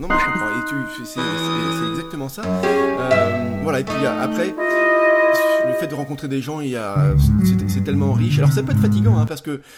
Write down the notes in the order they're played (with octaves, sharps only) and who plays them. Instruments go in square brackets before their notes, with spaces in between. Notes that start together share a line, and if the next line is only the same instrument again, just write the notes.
[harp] D#4 C6 F#6
[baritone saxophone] E3 [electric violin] D#6
[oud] F#2
C#4 G4 G#4
G2 E5
A3 D#4
[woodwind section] E4 F4 G4 D#5
[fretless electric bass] D3
C#2
G#2
F#3
G2
G2
A#2
D3
C3
G#2
A2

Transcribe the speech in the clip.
Non, mais je comprends. et tu, c'est, c'est, c'est exactement ça. Euh, voilà. Et puis après, le fait de rencontrer des gens, il y a, c'est tellement riche. Alors ça peut être fatigant, hein, parce que,